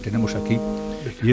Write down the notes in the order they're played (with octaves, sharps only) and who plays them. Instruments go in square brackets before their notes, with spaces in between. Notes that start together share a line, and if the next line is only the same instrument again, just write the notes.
[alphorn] D#3 [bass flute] G#3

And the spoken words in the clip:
tenemos aquí, y